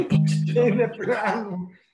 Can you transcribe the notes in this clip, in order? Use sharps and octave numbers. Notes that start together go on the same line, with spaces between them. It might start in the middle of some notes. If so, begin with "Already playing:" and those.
D#3 G#3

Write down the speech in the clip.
de plano.